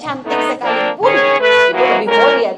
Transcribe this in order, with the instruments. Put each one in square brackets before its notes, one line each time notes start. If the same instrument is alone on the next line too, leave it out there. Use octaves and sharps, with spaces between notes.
[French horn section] A3 B3 D#4
F3 A#3 C4 D4
D#3 C#4 G#4 C#5
A3 B4
E3 F#3 A#3 B3 F#4
F2 A#2 C#4 A#4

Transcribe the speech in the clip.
cantik sekalipun itu lebih mulia